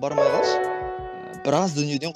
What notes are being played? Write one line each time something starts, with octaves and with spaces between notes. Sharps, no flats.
A4
C#5
B4
A4
F#4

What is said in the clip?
бармай қалшы і біраз дүниеден